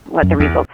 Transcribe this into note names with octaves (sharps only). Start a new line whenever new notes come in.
F#2
E2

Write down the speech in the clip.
what the results